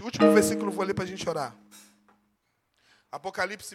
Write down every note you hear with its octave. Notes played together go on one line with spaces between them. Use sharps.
G#3 D#4 A#4 D#5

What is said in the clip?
último versículo vou ler para a gente orar. Apocalipse